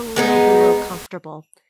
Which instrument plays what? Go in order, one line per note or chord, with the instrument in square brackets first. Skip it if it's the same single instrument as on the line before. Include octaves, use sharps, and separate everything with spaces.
[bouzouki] G#3 B3 D#4